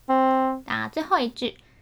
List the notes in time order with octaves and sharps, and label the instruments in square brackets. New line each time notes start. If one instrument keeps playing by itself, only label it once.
[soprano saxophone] C4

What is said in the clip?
啊，最后一句，